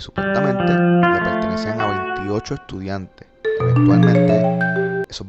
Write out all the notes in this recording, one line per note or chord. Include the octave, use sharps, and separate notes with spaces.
G3
F3
F4
A3
F#4
A4
B2
D4
F3
G#4
C#5
E5
G5
G6
G4